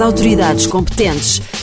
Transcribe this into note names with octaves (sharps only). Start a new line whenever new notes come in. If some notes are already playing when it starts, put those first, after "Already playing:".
Already playing: G3 A3
E3